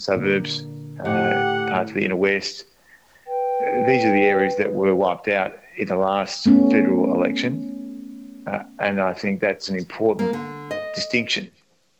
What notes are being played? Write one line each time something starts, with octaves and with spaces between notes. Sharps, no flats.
A#2 D3 A#3
A2 G4 F#5
B4 G5
A3 B3 C#4
A#3
D3
D#5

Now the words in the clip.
suburbs, uh, parts of the inner west. These are the areas that were wiped out in the last federal election. Uh, and I think that's an important distinction